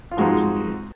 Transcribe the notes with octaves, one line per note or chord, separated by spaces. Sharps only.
F4
F3 G#3 C4 D#4 F#4